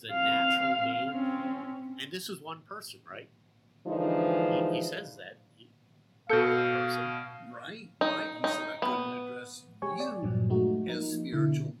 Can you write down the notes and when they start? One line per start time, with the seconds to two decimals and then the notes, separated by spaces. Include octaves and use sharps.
0.12 C4 F5
1.13 C4 C#4
3.87 D3 E3 F3 G#3 D4 D#4
6.29 B2 A4 F5 G6 C#7
8.01 D#4
8.44 D#4
8.82 B3
9.82 G#3 G4 C#5 G#5 C#6
10.00 D5
10.23 G2 A#2 F3 F#3
10.50 G#3 A3 D#4 F#4
10.87 F3 A#3 D#4
11.33 B2 D3 E4